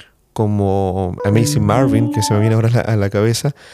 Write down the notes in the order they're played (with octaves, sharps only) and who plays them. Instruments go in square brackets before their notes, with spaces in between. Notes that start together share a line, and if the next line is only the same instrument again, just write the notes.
[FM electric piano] B4
D3
E2
C#4
D4
A5
E5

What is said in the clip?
como Amazing Marvin, que se me viene ahora a la, cabeza,